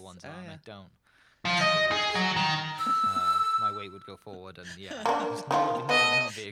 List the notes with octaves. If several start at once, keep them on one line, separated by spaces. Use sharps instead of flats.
F3
D#5
G#4
F#3
D#3
E6
A#3 D4
D#3 F3 F4
B3 A4 D#5